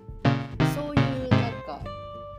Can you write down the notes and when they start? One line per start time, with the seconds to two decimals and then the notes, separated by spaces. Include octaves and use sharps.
0.25 A#2 C#3
0.60 C3 D#3
0.97 A#2 C#3
1.31 G#2 C3